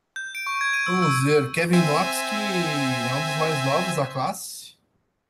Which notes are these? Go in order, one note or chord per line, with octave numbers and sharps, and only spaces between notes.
G6
D7
C#6
G#6
D#7
E6
E6
C4 E5 G#5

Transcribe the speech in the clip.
Vamos ver. Kevin Knox, que é um dos mais novos da classe.